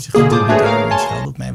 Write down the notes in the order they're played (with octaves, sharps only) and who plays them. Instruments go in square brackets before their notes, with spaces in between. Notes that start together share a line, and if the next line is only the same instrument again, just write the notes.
[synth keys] B2 D3 A#3 G#4
A2 F4 A5 D6 D#6 G6
A3 D4 F#4 G#4 B4 C#5
A#4 C#5 F5 A#5 F6
C#5 G#5 A5 C6
A#6